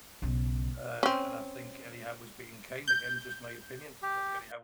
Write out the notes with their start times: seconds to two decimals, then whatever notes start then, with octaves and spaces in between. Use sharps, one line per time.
0.22 B1 C#3
1.03 C4 C#4
2.88 G6
4.02 G4